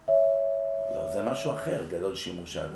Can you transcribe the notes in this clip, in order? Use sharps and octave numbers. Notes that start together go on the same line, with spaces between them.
C#5 E5